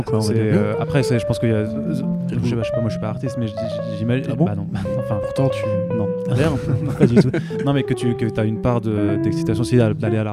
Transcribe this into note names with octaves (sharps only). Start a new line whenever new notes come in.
B2 A4
B2
B2
D#3 A#4
A#4
D#3
B4
F#3 A4
F#2 D5
F#2
F#2
A3
F3
F3
C3
C2
C2
D5
C3 D#5
F3
C3
F#2 C#5
F#2
E5
E3 D#5
D5
E3 C#5
G2
E3
E3
E3
G3
B2 C5
C#2 C#5
C5
C#2 C#5
G#2 C5
G#2 C#5
C5
F3
A2 B4
F#3
F#3
D#2
D3
D#2
F2
G#3
E3
A2 A4
A2
G#4
A2 G4
F#4
C#3 G4
F#3
F#3
F#3
F#3
F#2
D#4
C#3 E4
E3
D#2
C#2
D#3
C3
F4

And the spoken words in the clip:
bah, quoi. on va dire. euh, après, je pense qu'il y a. Je, sais pas, moi je suis pas artiste, mais j'imagine. Ah bon bah non, enfin. Pourtant, tu. Non. T'as l'air un peu. non, pas du tout. Non, mais que tu que as une part de- d'excitation aussi d'a- d'aller à la